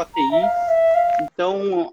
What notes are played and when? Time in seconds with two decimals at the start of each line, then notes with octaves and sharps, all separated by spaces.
0.15 A#5
0.31 E5
0.41 F5
0.68 E5
0.95 F5